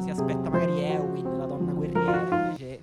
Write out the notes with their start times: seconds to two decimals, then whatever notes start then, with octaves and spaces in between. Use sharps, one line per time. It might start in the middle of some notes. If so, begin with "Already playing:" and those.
Already playing: F#3 C4
0.18 C3 G#4
0.54 F3 C5
0.89 F#4
1.25 C4
1.60 F3
1.95 F3 A#4
2.08 F4
2.14 F#4
2.32 D#4 F4